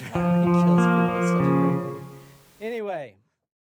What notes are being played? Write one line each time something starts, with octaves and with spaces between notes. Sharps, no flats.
F3
F3
A#3
F3
C#3